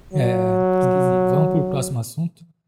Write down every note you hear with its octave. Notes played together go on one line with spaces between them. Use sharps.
F#3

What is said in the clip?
É, Esquisito. vamos pro próximo assunto.